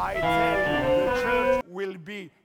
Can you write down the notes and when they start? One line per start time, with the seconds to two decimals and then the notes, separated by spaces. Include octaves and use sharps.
0.14 E5
0.23 E3 F5
0.51 D5
0.66 D3
0.70 C3 D5
0.80 D3 C5
1.07 B3 B4
1.16 C4
1.24 B3 B4
1.41 C5